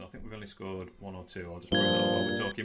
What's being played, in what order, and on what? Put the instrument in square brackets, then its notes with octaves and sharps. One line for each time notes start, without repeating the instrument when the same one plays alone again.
[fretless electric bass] G2 [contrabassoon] A#2 [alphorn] F3 [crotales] G#6 G7